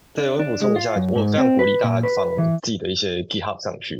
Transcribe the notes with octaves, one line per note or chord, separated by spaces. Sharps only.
D4
D4
G#3
F4
F#2
G#2
C4
B4
A#2
B4
E3